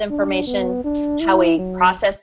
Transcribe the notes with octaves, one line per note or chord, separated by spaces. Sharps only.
D4
B3
D4
E4
F#3